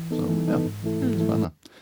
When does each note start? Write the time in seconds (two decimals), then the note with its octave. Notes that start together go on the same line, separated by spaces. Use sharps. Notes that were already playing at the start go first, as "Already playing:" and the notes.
Already playing: E3
0.11 B3 D#4 A4
0.29 E3
0.47 B3 D#4 A4
0.65 G#2
0.83 E3 A3 E4 A4
1.02 G#2
1.20 E3 A3 E4 A4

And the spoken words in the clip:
Så ja, spennende.